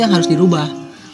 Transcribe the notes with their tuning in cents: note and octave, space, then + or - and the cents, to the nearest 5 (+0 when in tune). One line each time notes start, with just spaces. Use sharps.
C#4 -15 F4 -35